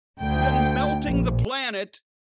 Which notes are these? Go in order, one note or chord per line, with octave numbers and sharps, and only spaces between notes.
D2 G5
A#1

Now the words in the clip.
than melting the planet